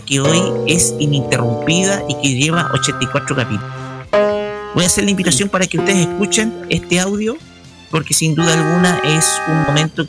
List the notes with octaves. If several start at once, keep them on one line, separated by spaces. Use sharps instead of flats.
B2 D#3 A3 F#4 A#4 C#5
D3
C3 D#6 E6 G6
G#3
F3
F#4 G4 D#5 G#5
C#4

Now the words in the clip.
que hoy es ininterrumpida y que lleva 84 capítulos. Voy a hacer la invitación para que ustedes escuchen este audio, porque sin duda alguna es un momento